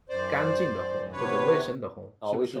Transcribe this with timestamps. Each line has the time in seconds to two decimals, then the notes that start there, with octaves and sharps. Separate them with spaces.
0.09 F#2 D#3 C5 D5
0.61 F#2 D#3
1.12 E2 C3 D#3 B4 C#5